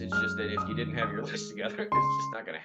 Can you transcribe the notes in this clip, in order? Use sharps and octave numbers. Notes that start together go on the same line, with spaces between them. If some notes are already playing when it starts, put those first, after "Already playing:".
Already playing: F#2
G#3 F6
F#2
D#6
D#3
G#3 D#6
G#3
G#3
C#3 C6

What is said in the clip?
It's just that if you didn't have your list together, it's just not going to